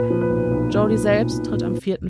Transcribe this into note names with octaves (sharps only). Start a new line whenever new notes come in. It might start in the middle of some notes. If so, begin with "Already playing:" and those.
Already playing: A#2 B4
F3
B4
B1
B1
A#2
B1
B1
B1
A#2